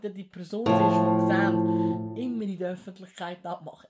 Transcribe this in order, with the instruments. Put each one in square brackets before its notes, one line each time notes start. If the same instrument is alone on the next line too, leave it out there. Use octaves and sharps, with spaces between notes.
[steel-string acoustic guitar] A2 F3